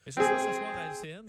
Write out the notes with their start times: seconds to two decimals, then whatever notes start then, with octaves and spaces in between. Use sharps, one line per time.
0.17 C4 G#4